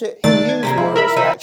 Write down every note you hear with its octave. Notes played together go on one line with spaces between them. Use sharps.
D#3 A3 D4 A6
G#6
C3 A3 A#3
F3 E4
A#4 E5 B5
F3 D#4 E4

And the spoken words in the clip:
it, he used words like